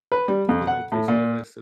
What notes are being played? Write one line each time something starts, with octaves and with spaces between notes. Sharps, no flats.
B4
G3
F2
F#5
A2
A#2